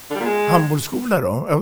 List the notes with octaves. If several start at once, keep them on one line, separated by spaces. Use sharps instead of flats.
D3
G3
A#2
G#3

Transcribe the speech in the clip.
Handbollsskola då?